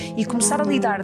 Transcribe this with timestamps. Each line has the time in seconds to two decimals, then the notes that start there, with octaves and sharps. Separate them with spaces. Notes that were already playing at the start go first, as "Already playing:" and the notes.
Already playing: G#2 E3
0.27 B3
0.34 A#3
0.42 G#3
0.67 G3